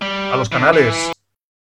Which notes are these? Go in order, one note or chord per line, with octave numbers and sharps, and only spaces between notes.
G3
E3
D3
E3